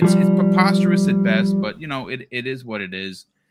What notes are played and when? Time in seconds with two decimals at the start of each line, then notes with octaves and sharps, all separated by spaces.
0.02 F3 G3